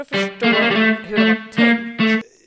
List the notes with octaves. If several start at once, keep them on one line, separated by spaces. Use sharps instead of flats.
G3
A#3
A3
A#3
G3
A3
A3
A#3
A3